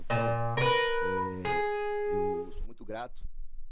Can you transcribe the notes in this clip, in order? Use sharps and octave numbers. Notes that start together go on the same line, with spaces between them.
A#2
A#4 B4
G#4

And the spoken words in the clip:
Então, é, eu sou muito grato